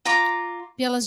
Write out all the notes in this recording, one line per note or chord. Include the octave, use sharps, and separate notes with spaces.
F4 A#5 D6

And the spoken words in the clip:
pelas